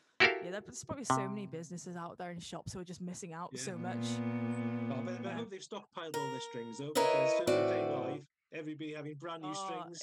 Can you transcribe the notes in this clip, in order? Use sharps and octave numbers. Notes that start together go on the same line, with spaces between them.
E4 F#4 G4 A4 A#4 F5
C3
A#2 B3
A#4
E4 A#4 B4 C#5 D#5 E5
A2 E3 C4 F#4 D5